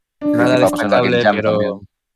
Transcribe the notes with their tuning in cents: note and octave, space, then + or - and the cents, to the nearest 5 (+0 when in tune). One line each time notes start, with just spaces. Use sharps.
D4 +10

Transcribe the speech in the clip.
Nada destacable, pero...